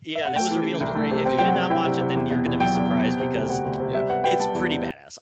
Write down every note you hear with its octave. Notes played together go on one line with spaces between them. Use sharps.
E5
F#5
A3 G5
E3
E3
C2
A3
C3
C4 G5
F#3 G5
F#5
F#3
E4 G5
C3
C3
E2
B2
E2
F#3 G5
E2
B2
C3
C3
D2
C3 F#5
D2
C3
G3 E5
B3 F#5
B3 G5
G3 A5
E2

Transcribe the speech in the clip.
Yeah, that was it was a revealed. cool if reveal. you did not watch it, then you're going to be surprised because Yeah. it's pretty badass.